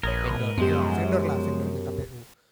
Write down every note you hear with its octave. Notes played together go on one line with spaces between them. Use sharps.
A#1 A#4 B4 C#5 D#6 G#6
F#2 F3 G#3 B3 G4 C5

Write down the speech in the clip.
Vendor, Ah. vendornya. Ya, vendor lah, vendornya KPU.